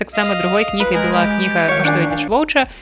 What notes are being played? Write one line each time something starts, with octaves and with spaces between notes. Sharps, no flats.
D#5 F5
B4
G#3 D#4 G#4 A#4
G4
D#3 C#5 F5
D4 F5 G#5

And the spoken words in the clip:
таксама другой кнігай была кніга па што ідзеш воўча